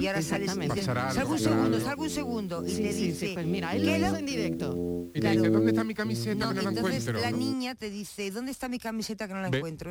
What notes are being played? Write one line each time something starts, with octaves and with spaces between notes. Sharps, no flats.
E2
F2
G2
A2
F2
F2
F2
G2
E2
F2
A2
A#2
C3
A2
A#2
A2